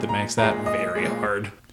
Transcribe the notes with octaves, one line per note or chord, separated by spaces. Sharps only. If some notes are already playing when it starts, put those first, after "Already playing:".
Already playing: A#2 G#3
A#5
A#2 G#3 A#5
D#5
A#2 G#3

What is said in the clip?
that makes that very hard.